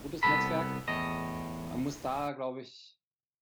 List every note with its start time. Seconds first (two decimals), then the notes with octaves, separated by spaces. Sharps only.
0.23 C2 B3 A4 B5
0.88 E2 A2 D#5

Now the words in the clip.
gutes Netzwerk. Man muss da, glaube ich,